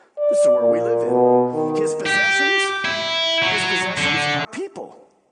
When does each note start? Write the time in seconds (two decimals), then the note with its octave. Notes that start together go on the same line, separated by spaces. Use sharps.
0.18 D5
0.59 A#2
1.06 B2
1.53 D#3
2.06 G4
2.85 E4
3.42 F#3
3.98 D3